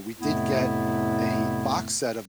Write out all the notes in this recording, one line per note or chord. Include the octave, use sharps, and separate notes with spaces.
F2 A2 C3 A3 B3 E4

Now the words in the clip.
We did get a box set of